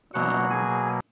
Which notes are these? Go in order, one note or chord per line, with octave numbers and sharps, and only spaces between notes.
B2 F#3 A#3 F#4 F#5
G#4 G#5